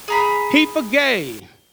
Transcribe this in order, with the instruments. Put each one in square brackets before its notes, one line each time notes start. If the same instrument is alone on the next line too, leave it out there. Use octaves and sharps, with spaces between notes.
[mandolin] G#4 A#5 B5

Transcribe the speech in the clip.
He forgave.